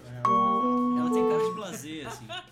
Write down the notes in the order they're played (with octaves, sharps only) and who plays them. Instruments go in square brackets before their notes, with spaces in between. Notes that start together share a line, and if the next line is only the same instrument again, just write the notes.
[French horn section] G3 A#3 [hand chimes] C#6
[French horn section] B3
[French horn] A4